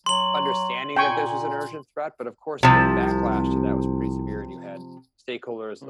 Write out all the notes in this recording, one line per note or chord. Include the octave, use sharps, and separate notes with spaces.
F#3 C6 F#7
A#2 G5 G#5 C#6
C2 C3 F3